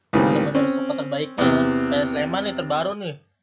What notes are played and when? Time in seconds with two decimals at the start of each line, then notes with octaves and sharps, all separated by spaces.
0.13 C#2 A2 D#3 G3 A#3 C4
0.55 C4 C#4
1.38 E2 C3